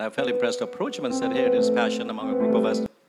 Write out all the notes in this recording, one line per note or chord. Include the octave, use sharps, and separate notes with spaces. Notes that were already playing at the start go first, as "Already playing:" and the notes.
B3
C4
C4
B3
B3
A3
C4
B3
A3
G3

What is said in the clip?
I felt impressed to approach him and said, "Hey, there's passion among a group of us."